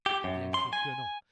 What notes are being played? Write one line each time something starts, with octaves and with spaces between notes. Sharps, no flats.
G4
F#2
C6
G#5